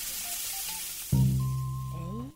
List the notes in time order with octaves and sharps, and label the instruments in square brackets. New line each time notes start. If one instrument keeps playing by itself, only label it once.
[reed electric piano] C2